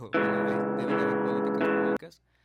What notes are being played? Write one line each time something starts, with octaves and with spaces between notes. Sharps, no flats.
C#2 C#3 E3
C#2 C#3 E3
C#2 C#3 E3